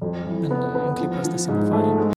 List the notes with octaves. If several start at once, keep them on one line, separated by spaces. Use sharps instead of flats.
F2
E3
B3
B3
F3
F3
G#2
A3
G#3